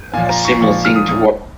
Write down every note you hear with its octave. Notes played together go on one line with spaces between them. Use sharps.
A#2 F3 G#5
A#5
C#6
A#2 F3 C#6
F6
D#6
A#2 F3 D#6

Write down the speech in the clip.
a similar thing to what